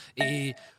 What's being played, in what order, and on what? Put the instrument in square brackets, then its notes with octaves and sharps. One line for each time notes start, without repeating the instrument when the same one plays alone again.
[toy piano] E5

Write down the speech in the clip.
Et